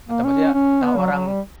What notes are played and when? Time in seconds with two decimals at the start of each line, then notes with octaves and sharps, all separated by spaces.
0.09 A#3
0.24 C#4
0.53 C#4
0.82 B3
0.97 F#3
1.12 F#3
1.27 G3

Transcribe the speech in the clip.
Entah maksudnya entah orang